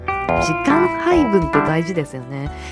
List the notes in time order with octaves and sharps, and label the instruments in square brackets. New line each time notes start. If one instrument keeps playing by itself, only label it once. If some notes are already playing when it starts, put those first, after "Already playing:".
[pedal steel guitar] G4
[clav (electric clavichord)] E2 [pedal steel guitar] F4
[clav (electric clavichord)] D3 G3 D4 [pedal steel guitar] E4
[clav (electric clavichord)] E2 [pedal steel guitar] E4
[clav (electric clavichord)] D3 G3 D4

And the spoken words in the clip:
時間配分って大事ですよね。